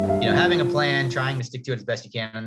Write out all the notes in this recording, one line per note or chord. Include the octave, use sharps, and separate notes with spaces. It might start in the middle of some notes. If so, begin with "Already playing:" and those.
Already playing: G2 E5
F5
F3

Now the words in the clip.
you know, having a plan, trying to stick to it as best you can, and